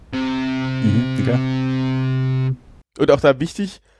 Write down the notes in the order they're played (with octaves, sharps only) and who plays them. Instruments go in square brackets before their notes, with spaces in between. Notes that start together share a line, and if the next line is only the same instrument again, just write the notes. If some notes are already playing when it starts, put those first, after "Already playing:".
[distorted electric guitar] C3 C4